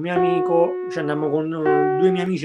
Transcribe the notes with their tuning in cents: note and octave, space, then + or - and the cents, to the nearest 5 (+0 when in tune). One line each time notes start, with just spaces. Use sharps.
F#4 -25
F#4 +30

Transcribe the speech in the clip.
mio amico, cioè andammo con eh, due miei amici